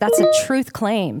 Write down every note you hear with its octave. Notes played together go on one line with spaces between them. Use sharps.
A#4
D#5
F4
D#5